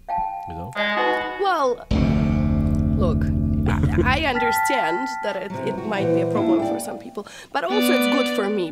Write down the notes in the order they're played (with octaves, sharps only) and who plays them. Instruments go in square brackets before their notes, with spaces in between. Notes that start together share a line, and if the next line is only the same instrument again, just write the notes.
[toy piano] F5 G5 A5
[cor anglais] G#3 [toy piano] D5 D#5 G#5
[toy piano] D#4 B4 B5 [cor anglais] F#4
[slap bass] F1 D2 C3
[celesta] G5 A5 F6 A6 B6
[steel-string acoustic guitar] C3 F#3
F#4
A#2 E3 C5 F#5
A#3 C#4 D4 E4
D5 G5
[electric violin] B3 D5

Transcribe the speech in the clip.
You know. Well, look, I understand that it, it might be a problem for some people, but also it's good for me